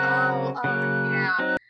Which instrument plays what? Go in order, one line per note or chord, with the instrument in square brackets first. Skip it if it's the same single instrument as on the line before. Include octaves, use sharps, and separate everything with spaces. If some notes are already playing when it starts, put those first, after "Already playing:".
Already playing: [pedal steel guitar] C#3 F#3 C4 F#4 A#4 [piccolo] F#6
[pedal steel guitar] C#3 F#3 A#3 [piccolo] F#6
[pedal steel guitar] F#3 C4 D#4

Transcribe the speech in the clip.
Oh, oh, the, yeah.